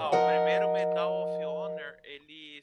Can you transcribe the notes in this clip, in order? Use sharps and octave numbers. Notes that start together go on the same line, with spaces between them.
F3 A#4 D#5 F#5